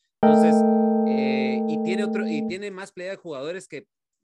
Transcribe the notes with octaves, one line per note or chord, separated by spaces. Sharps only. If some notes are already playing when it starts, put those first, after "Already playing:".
A3 A4 A#4 D#5 G5